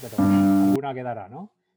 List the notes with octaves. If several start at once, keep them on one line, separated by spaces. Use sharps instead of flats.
G2